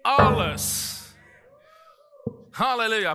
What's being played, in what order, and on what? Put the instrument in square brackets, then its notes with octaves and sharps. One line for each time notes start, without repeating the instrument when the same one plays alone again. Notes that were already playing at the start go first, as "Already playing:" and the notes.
[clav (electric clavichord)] D2 G2 G3 G#3 A5 A#5